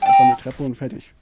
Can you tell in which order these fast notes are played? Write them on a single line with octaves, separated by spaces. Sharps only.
G5 A5 E6 A#5